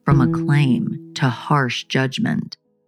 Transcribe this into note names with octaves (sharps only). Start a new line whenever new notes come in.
E3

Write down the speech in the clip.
from acclaim to harsh judgment.